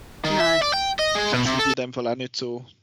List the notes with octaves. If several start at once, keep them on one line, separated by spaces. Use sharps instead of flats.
D#3
E5
D5
G5
D#5
G#3
B2
C3
A4